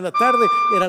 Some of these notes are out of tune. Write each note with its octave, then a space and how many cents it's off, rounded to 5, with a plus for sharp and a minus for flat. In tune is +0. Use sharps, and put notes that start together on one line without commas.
D6 +20